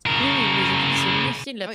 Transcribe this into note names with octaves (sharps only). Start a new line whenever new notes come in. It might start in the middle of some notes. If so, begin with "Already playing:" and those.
C#3 A#4